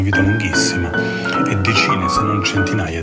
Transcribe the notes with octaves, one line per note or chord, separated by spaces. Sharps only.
D#3 G#3 C#4 G6
A#2 F3 A3 C#4 E4 F#6
A#2 F#3 A3 F#6
F6
C3 D#3 G3 B3 D4 E6
D#6
F#3 B3 E4 G#4 E6
D6
C#6
A2 E3 A3 D#6
F6
D3 F#3 A3 D4 F#6